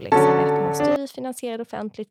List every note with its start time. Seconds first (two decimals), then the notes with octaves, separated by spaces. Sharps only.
0.12 D3 F#3 C#4 A4 A5
0.80 D4